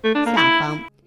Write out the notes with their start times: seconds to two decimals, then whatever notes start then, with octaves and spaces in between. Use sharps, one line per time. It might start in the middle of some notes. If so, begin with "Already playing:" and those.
0.04 A3
0.15 D4
0.26 A#3
0.37 E4